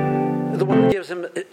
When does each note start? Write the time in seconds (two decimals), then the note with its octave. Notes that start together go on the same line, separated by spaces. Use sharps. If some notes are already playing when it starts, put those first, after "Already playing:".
Already playing: D3 F3 B3 D4 G4
0.70 C3 F3 A3 C4